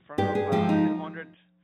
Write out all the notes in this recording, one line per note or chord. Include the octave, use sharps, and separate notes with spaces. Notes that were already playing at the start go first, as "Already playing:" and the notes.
G2 G4
G#4
F3 G#3 G4
D#4